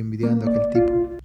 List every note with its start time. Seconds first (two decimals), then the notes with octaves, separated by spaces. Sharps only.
0.23 A#3
0.47 D5
0.75 F4